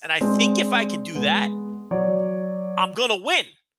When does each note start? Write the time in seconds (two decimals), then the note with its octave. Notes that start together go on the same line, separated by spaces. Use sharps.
0.21 G#3 C4 D4
1.15 G#3 B3
1.91 F#3 C#5 D5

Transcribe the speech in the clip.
And I think if I can do that, I'm going to win.